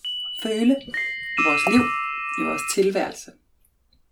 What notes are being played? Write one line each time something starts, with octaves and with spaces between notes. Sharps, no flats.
F#7
A#6 C7
D6 E6 D#7 E7